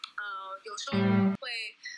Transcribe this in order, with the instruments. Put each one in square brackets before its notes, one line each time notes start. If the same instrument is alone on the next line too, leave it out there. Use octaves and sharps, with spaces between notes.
[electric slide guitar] A2 [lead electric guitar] G3